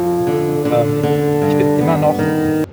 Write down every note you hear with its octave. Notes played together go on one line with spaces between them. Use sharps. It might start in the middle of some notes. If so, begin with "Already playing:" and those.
Already playing: F2
D3
D3
D3
G2
B3
D#3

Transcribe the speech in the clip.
Ähm, ich bin immer noch